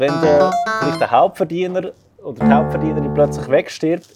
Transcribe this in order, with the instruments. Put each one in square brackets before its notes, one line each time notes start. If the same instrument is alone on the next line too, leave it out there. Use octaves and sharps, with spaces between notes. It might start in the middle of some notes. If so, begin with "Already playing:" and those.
[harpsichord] E3
F2
F#3
F5
A3
E3
C6
[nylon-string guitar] D2